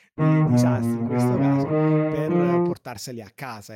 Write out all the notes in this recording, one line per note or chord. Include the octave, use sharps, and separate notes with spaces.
D#3
B2
A#2
B2
C#3
D#3
F3